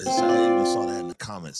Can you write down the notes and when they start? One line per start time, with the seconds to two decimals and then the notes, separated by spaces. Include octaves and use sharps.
0.06 C4
0.17 F4
0.29 D5